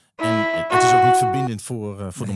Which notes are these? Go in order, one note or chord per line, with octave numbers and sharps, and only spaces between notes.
E4
F#4